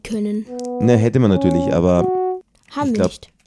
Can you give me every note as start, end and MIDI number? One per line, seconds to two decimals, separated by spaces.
0.48 1.09 59
1.29 1.77 61
1.98 2.35 66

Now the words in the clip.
können. Ne, hätte man natürlich, aber Haben Ich wir glaub- nicht.